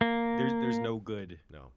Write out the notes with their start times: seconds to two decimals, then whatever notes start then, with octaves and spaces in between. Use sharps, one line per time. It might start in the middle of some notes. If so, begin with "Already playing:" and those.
0.01 A#3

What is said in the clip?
there's there's no good no.